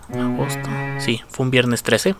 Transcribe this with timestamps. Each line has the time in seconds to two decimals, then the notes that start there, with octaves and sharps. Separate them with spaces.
0.10 B2
0.38 C#3
0.67 C#3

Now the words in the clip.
agosto. Sí, fue un viernes 13.